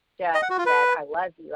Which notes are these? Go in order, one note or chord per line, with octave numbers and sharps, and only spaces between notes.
D#5
F#5
F#4
F4
B4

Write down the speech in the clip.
just said, "I love you.